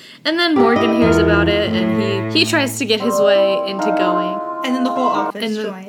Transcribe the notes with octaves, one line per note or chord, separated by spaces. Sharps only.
G4 A#4 F#5 D6 E6 A#6
E4 D#5
E2 F4 A#4
A2
G3 C4
E4
D#4 A4 F5
G#3 E4 F4
C5 E5
D#4 A#4 D5 F#5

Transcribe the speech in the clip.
and then Morgan hears about it and he he tries to get his way into going, and then the whole office and joins.